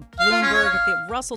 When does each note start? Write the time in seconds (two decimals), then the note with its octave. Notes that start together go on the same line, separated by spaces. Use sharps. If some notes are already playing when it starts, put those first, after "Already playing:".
0.19 F5
0.31 F4
0.42 C#4
0.54 C#5
0.65 F5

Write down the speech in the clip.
Bloomberg, the Russell